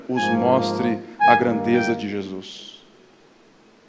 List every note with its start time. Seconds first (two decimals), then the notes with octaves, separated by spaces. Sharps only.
0.17 G#2 F3 A#3 G#5
1.20 G2 D#3 A#3 G#5
1.73 G5